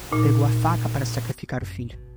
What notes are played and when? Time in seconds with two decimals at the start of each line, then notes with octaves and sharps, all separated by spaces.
0.11 A#2 D#4